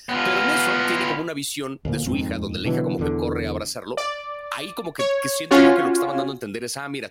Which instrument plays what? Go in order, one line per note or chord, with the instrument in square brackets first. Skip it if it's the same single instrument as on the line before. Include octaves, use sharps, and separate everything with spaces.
[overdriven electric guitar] B3 F4
[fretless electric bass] D2 A#2
D#1 F2 G#2 C4
B2 D3 E3 F#3
E1 E2 A#2 D3
[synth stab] D5
C#5
C#4 F4 F#4 C#5